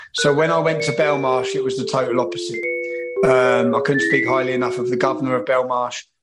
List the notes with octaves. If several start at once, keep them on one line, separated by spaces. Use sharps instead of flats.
A#4 F#6
G6
D5
A#4
C#7
G4 D7
G4
G4
A4
F4
F4
C7
B4 C#7
B4
G4
C#5
G#4
A6
E4 A#6
B6
C7
F#4 C#7
F#4
F#4
D#4